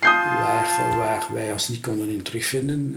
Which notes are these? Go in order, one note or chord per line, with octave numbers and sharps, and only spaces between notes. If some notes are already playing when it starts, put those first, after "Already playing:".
F4 A5 C6 D#6 G6 C7